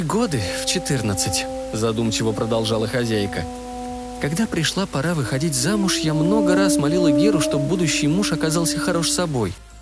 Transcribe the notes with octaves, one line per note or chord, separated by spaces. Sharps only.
C4
C#4
C4
B3
D#4
E4
D4
D4
D#4
D4